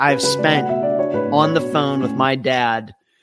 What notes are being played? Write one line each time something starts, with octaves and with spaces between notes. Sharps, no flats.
C#4 B4
C#3 B4
A3 D5
B2 F#5
B2 E5
D4 D5
D4 C#5
A2 B4
B3
D4 C#5
B2
B3
C#4
A2